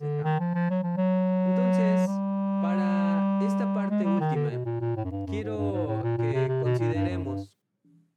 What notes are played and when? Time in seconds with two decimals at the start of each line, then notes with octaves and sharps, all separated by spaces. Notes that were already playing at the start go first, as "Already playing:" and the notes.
Already playing: D3
0.24 D#3
0.40 F3
0.55 F3
0.70 F#3
0.83 F3
0.97 F#3
2.07 G3
3.90 G#3
4.04 G3
4.20 D#3
4.35 D3
4.50 B2
4.65 A#2
4.81 A#2
4.96 A2
5.04 F#2
5.11 G2
5.26 F#2
5.42 G#2
5.57 G2
5.72 G#2
5.87 A2
6.02 A#2
6.18 A#2
6.33 C3
6.48 C3
6.64 B2
6.79 A#2
6.94 G2
7.09 F#2
7.24 G2